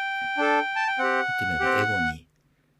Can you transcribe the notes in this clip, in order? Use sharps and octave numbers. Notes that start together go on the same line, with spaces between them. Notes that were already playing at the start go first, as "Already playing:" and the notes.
Already playing: G5
D4 A4
A5
G5
C4 G4 F#5
C4 G4